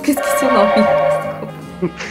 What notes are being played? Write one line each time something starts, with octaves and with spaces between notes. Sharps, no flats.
C#5 D5 F5 G5 A#5 C#6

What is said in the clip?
que eu esqueci o nome. Desculpa.